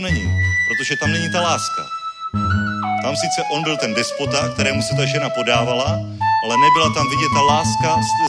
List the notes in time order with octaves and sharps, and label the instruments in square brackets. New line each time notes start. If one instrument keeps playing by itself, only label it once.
[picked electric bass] E2 [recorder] B6
[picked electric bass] F#2
[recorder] B6
A6
[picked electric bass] G#2 [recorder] G#6
[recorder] E6
[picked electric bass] G#2 [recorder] E6
[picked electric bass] F#2
[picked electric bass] G#2 [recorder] F#6
[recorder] E6
F#5
E5
F#5
G#5
E5
C#5
D5
C#5
[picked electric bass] B2 [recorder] D5
[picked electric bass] B2
[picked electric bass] G#2 [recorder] E5
[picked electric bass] A2
C#3
B2
G#2
[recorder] A5
B5
D6
[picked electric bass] A2 [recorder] C#6
[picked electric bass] B2 [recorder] C#6
[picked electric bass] B2 [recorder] C#6
[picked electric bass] A2 [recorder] B5
[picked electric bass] A2 [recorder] A5
[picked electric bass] A2
B2
A2